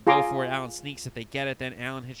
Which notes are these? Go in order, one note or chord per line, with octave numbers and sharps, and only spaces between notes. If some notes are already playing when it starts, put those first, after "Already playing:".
F4 G#4 A#5 C6 D6